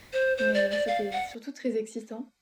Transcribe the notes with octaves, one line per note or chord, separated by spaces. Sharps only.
C5
C5
D5
D5
F5
F#5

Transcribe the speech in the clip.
Mais euh, c'était surtout très excitant.